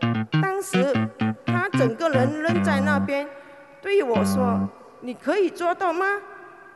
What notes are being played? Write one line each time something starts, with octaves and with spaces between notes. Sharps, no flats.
A#2
A2
D#3
F#3
A2
A2
A#2
C3
A#2
A2
G2
G2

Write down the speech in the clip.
当时他整个人愣在那边，对我说：“你可以做到吗？”